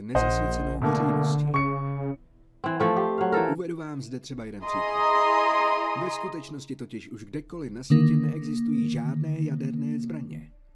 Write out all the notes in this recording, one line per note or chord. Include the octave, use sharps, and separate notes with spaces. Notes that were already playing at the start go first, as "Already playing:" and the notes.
A#1 C5 D#5 F#5
B2 D3 A3 A#3
C#3 C#6 C#7
E3 C4
F3 A3 C4
G4
F#3 F5
E3 F3 A4 A#4
E4 G#4 D#5 A#5 C6 D#6
D3 D#3 A#3